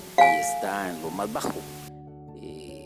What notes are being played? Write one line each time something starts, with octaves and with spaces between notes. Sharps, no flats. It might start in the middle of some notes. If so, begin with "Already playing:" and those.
F5 G#5